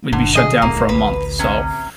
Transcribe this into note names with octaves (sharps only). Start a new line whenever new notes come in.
F#1 A#2 D3
B2 D3 G#4 D#5
D#1 C#2 A2 A#3
A1 D2 B4
C3 C#4